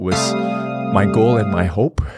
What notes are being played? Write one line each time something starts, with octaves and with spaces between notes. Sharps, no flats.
C3 G3 A3 F5 D#6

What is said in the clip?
was my goal and my hope.